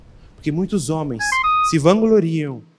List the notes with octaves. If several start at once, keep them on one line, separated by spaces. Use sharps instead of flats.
G#5
C6
D#6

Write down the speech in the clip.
Porque muitos homens se vangloriam